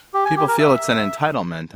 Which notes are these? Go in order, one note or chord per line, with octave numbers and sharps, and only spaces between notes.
G4
G#5
G4
A#4
E5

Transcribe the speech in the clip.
People feel it's an entitlement.